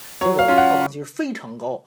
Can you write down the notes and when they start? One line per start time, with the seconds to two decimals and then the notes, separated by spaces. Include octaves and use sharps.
0.21 F#3 C#5
0.39 F5
0.48 C#4 F4
0.58 F#5